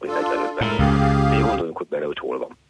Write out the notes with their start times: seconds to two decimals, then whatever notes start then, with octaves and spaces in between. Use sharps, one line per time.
0.07 D4 F4 A4
0.61 A2 G#3 A4 A#4
0.79 C#2 G4 G#4 F5